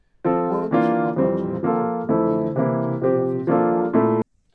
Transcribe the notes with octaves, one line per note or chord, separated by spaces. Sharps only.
F3 C4 F4 A4
E3 A#3 D4 F4
F2 E3 G3 C4
F3 A#3 F4 A4
F2 E3 A3 E4 A4
C3 E3 A#3 E4
C3 F3 C4 G4
F3 A#3 D4 F4 A4
A#2 A3 E4 A4